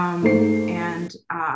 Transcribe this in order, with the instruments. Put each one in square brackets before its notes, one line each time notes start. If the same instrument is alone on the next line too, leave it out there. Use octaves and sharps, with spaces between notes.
[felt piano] G#2 A3 A#3 C5 C7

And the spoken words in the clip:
Um, and